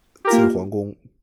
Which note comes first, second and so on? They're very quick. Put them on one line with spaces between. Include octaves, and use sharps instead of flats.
G4 A#4 F4 A#3